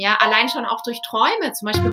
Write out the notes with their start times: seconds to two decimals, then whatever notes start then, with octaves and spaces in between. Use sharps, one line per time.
0.21 F5 A#5 B5
1.74 F#2 A2 C3 F4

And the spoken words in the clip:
Ja, allein schon auch durch Träume. Zum Beispiel